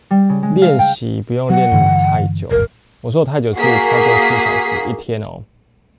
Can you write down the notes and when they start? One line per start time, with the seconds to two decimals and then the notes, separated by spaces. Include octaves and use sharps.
0.11 G3
0.29 C#3
0.43 G#3
0.62 F5
0.79 G5
1.50 F#3 F#5
1.72 G2 D3 E3
2.51 D#1 G#1 A#4
3.56 A#3 F#4 G#4 B6 C7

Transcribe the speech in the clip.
练习不用练太久。我说的太久是超过四小时一天哦。